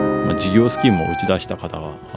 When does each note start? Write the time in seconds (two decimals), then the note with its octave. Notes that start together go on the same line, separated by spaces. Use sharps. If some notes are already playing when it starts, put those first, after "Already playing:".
Already playing: C#2 C3 G3 C4 D#4 D#5
0.77 G5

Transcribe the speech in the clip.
まあ、事業スキームを打ち出した方が